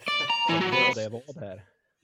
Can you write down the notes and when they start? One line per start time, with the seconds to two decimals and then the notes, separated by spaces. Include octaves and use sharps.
0.08 D5
0.30 A#5
0.49 E3
0.61 F#3
0.72 B3